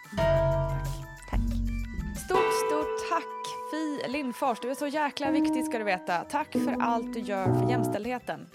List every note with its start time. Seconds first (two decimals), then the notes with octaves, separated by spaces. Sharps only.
0.17 F1 C#3 E4 A#4 D#5
1.33 F#1 A#3
1.94 E3 G#3
2.34 A3 G4 A4 B4
5.25 D#4
6.55 B3
7.45 B1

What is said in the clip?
Tack. Stort, stort tack Fi Lindfors. Du är så jäkla viktig ska du veta. Tack för allt du gör för jämställdheten.